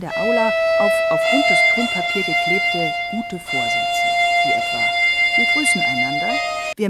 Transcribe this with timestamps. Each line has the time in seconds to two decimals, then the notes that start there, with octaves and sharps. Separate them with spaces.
0.09 E5
1.22 F5
1.78 F5
2.06 F5
3.48 F5
4.60 F5
6.29 D#5